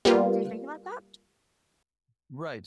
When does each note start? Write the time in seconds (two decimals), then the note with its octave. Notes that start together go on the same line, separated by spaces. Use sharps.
0.05 G3 A#3 B3 F4